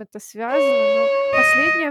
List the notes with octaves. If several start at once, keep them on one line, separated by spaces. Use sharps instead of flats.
C#5
D#5